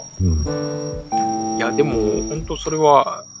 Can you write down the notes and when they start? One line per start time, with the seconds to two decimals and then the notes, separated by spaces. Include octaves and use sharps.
0.46 D#2 D3 B4 D5
1.12 A2 G5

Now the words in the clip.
うん。いや、でも、本当それは、